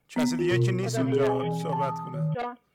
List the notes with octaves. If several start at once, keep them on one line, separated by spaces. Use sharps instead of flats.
B3
F4
B2
C4
G#4
G#5
E3
A5
D#6
D#3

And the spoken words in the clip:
کسی دیگه که نیست اونجا صحبت کنه. جان.